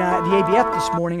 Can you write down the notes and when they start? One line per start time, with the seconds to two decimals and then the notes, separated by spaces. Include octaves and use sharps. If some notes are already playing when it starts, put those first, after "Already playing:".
Already playing: E4 B4
0.11 A3
0.31 A3
0.52 A3
0.72 E4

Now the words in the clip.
uh, the ABF this morning